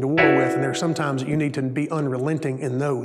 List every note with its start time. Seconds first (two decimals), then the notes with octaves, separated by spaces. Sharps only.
0.18 E4 F#4 B4 C#5 D5 E5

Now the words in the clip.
to war with, and there are sometimes that you need to be unrelenting and know